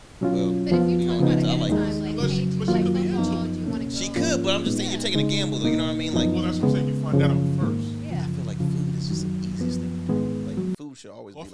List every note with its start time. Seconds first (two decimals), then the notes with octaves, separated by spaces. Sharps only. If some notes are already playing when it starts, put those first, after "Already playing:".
0.21 B2 F#3 C#4 F4
0.71 F2 F3 B3 F4
1.20 C#3 F3 B3 D#4
1.69 D#2 D#3 G#3 D#4
2.19 F2 C#3 F#3
2.68 F#2 D#3 F#3 A#3 F4
3.17 F#2 F3 B3 D#4
3.66 C#2 B2 A#3 C#4
4.16 G#2 F3 A#3 C#4 F4
4.66 A#2 G#3 B3 D#4
5.15 C#3 G#3 D#4
5.64 C#2 B2 A#3 D#4
6.13 F#2 F3 B3 D#4
6.63 C#3 G#3 B3
7.12 F#2 C#3 F3
7.61 G#2 D#3 A#3
8.11 F#2 C#3 F3
8.60 F2 C#3 F3
9.09 F#2 D#3 F#3
9.59 F#2 F3 B3
10.08 G#2 D#3 G#3 B3
10.58 F#3